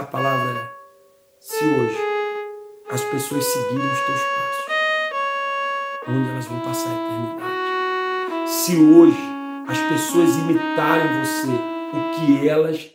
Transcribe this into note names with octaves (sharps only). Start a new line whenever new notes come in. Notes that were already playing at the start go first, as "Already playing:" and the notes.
C#5
A4
G#4
G#4
B4
C#5
D#5
C#5
D#4
E4
F#4
E4
C#4
D#4
C#4
D#4
E4
E4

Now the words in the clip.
a palavra é: se hoje as pessoas seguirem os teus passos, onde elas vão passar a eternidade. Se hoje as pessoas imitarem você, o que elas